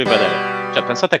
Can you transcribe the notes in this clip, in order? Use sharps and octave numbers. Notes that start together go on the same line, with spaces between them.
B2 G3